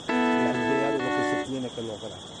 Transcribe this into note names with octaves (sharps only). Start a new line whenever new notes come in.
B3 E4 A4
E4 A4
D4 F#4